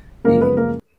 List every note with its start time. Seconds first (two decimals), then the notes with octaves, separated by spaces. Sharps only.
0.24 F#2 C#3 F3 G#3 A#3 A#4
0.41 B3 B4
0.57 A#3 A#4